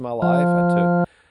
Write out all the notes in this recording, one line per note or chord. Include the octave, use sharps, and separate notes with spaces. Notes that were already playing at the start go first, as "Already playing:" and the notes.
F3